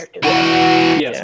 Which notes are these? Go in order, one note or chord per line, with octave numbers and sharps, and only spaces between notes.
E3 F#4